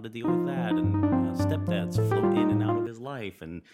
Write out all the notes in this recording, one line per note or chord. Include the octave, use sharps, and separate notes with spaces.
D#4
F3 F4
F3
D#4
G2
D#4
D4
F3 C4
G2 D4
F3
A2 A4
G4
G3 F4
D#4
A2
F4